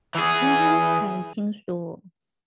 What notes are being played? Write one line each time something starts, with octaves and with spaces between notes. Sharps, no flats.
E3 G#4